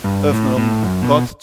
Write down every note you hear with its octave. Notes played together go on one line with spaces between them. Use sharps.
G2
A2
A2
F#2
B2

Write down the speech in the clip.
öffnen, um Gott